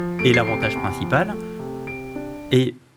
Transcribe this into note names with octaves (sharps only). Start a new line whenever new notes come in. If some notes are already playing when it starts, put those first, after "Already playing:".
Already playing: F3
A3 D7
C7
C3 D7
D7
E2
F3
A3
C3
C3 D7
D4